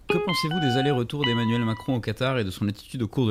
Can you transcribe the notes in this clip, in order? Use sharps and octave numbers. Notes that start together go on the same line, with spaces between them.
G#4
C6
F#5
B5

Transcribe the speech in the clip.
Que pensez-vous des allers-retours d'Emmanuel Macron au Qatar et de son attitude au cours de